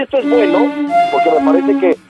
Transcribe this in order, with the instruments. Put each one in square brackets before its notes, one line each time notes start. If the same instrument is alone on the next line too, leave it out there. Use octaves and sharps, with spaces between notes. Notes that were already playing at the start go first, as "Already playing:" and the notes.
[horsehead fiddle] D4
F5
C#4